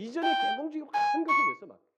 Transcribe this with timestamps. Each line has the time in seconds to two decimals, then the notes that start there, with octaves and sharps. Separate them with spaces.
0.23 G5
0.94 G#5
1.29 C#6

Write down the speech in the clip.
이전에 개몽주의 한 것에 대해서 막